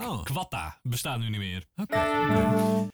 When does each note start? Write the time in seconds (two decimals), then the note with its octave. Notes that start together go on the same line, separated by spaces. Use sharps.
1.92 D4 A4 E5 A#6
2.29 A2 G3 A3